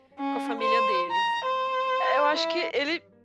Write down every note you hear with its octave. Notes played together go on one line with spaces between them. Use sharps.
C#4
C5
A#5
C5
E4